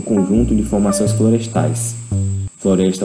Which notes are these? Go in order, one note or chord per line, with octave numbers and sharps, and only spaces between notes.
C#4
A#1
D5
A2
A#2
G2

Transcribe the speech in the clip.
conjunto de formações florestais, floresta